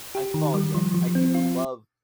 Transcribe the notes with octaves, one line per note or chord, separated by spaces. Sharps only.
G4
D#3
G3
F3
F3
C4
F4